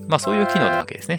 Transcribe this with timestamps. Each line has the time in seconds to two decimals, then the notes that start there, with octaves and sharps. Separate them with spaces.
0.24 F4 C5 E5 G5